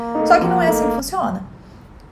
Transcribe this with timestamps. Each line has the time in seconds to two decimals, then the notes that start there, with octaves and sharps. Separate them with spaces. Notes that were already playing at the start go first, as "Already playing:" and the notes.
Already playing: A#3
0.15 A3 D#4
0.41 F3
0.67 A3 D#4